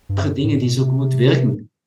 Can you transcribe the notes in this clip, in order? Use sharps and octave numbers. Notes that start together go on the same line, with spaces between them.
G2
A2
B2
C3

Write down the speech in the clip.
Dinge, die so gut wirken.